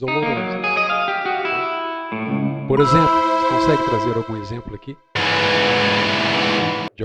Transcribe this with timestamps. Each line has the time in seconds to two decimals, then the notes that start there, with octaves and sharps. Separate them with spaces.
0.08 D#4
0.23 A#3
0.37 F#3
0.64 G#4
0.77 D#5
0.90 F5
1.08 G4
1.25 F#4
1.45 E4
2.12 A2
2.27 C#2
2.77 E4 C5 B5 E6
5.16 G#2 E3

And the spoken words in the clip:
dolorosas. Né? Por exemplo, você consegue trazer algum exemplo aqui? De